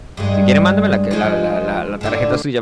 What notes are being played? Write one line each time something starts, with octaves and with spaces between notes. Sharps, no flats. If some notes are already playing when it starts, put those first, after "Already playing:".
G2 G3 G#3
F3 G#3
A2 D3 D4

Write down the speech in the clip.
Si quiere, mándame la, la, la, tarjeta suya